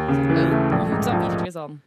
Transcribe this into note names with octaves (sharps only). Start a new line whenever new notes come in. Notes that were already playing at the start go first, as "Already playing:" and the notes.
Already playing: D#2
C#3
E3
A3
A#1
G#2
F3